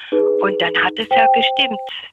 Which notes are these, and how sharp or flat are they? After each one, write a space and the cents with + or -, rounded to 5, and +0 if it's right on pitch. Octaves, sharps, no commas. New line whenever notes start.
D#4 +0 G#4 +0 B4 +0
C5 +0 G5 +0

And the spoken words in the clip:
Und dann hat es ja gestimmt.